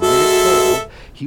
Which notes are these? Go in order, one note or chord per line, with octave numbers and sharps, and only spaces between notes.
G#3 F#4 A4 E5